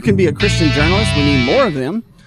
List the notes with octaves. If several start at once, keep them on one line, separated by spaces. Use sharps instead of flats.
G2 B2 D3
A#1 A3
C2 F#2 A2 E4